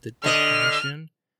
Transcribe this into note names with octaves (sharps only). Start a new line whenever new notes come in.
D3 D#5 F6